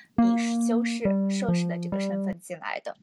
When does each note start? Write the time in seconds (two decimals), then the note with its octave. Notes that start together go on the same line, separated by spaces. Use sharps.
0.18 A#3
1.05 G3
1.48 F3
1.92 G3